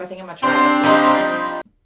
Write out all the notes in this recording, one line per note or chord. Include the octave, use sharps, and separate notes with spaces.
C4 D4 G4 C5 C6
F3 G3 D#4